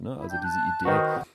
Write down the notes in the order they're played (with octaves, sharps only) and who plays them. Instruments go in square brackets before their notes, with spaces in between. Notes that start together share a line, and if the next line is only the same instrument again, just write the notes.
[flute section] E4
D4 G5 G6
A5 F#6
[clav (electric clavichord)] D#3 D#4 F#4 [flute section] B4 C5 F#5